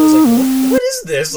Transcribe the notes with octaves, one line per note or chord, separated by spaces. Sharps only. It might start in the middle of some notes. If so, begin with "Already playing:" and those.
Already playing: D#4
A#3
C4